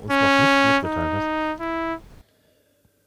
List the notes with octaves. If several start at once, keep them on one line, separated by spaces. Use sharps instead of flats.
C#4
D#4
E4